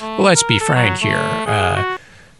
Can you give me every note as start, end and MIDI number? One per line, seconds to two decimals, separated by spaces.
0.01 0.26 57
0.35 0.56 70
0.60 0.70 69
0.75 0.95 54
1.02 1.42 57
1.46 1.72 68
1.76 1.95 66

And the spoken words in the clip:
Well, let's be frank here. Uh,